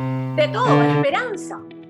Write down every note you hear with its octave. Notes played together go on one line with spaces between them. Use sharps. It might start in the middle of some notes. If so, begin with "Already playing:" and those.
Already playing: C3
D3